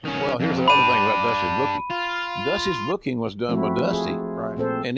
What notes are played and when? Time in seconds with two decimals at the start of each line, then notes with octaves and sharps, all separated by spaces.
0.05 D#3 C#4
0.40 F2
0.68 D4 G4 B5 D#7
1.91 F4
3.49 F3 A3 C4 E4 F#4
3.91 F4 G#4
4.56 A#2 C4 A4 C5